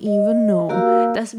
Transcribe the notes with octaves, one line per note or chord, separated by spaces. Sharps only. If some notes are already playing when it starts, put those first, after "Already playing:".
D#5
A#3 F#4 G4 A#4 F5 E6